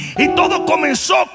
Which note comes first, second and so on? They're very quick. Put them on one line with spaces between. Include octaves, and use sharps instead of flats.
F#5 G4 F#4 E4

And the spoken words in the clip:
Y todo comenzó